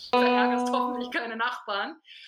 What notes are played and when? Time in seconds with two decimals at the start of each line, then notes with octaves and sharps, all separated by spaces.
0.13 B3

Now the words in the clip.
verärgerst hoffentlich keine Nachbarn.